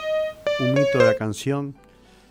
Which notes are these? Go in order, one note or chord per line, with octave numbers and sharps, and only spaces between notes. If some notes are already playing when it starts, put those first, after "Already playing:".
Already playing: D#5
D5
C#5
C5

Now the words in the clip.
un mito de la canción,